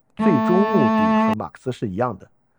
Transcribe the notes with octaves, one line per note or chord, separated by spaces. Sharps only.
A3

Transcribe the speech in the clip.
最终目的和马克思是一样的，